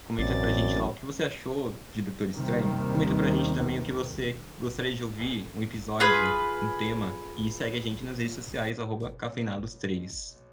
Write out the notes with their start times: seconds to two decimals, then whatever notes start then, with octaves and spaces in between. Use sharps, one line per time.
0.19 A1 F#2 C4 D5 A6
2.36 D#2 C3 D#3 G3
6.00 F4 G#4 B4 D#6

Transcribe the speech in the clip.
Comenta pra gente lá o que você achou de Doutor Estranho. Comenta pra gente também o que você gostaria de ouvir, um episódio, um tema. E segue a gente nas redes sociais, arroba cafeinados3.